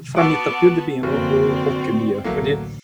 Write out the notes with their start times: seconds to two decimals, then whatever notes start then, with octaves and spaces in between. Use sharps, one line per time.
0.16 B3 F#4 F#5 A5 C#6 D6 E6
1.03 F1 F#2 D3 A#3 C4 F#4 D5
2.24 A1 D2 F#3 A3 A#3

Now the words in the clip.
fra midt april det begynner å øke mye. Fordi